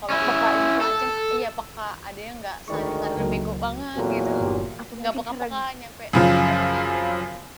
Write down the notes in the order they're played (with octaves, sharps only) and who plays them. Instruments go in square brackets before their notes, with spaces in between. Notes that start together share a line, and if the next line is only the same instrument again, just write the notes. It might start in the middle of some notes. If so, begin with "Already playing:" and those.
[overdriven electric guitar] C#4 E4
A4
[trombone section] D2 D#3 G#3 [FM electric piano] B4 D5 C#6
[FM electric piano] C#2 F#3 A#3
[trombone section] E2 A#2 F#3 [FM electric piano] C4 A4 A#4
[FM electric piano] G1 G4
[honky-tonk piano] F#2 C#3 F3 F4